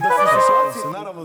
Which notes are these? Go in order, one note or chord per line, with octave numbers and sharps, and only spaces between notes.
G#5
B4
D5
D#5
C5